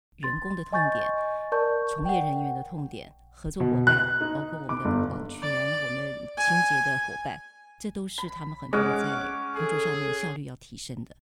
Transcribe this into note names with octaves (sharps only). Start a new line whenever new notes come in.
C6 A6
D#5 G#5 C#6 G6 A6
A#4 D5 A5 C#6 G6
F#5 G5
B2
F#6
D#4
D6
G1
D5
G#5
B5
G#3 C#4 F#5 D6
G#4 A4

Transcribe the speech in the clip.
员工的痛点、从业人员的痛点、合作伙伴。包括我们的保全、我们的清洁的伙伴，这都是他们很多在工作上面的效率要提升的。